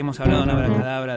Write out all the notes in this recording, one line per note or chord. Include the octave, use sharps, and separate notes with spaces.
A1 F2 C3 F#3
D1 G#1 C#3
A2 C3 F3 G#3